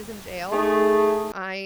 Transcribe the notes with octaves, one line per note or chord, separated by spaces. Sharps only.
A3 D#4 G#4